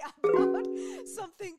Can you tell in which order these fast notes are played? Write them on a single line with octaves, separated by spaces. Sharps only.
G#4 B4 F#4 C#4